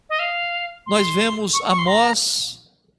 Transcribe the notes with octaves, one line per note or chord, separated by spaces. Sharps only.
D#5
F5
C6
C#6
C#6
C6
A#5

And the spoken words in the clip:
nós vemos Amós